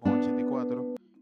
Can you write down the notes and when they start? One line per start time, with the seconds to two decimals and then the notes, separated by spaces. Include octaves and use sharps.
0.05 B3 D4